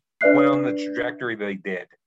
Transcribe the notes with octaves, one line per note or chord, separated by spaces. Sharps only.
D4 B4 D5 E5 F#6 C7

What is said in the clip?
went on the trajectory they did,